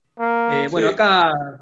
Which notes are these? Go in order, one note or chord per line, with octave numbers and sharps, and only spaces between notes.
A#3